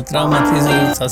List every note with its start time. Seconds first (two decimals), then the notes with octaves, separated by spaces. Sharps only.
0.13 C3 E3
0.31 E3 A3 A#3 D4
0.66 F#3 D4 F5 G5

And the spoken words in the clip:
traumatizujúca